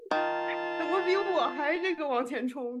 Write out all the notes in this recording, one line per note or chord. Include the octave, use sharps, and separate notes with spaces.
D#3 F4 A5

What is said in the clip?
怎么比我还这个往前冲？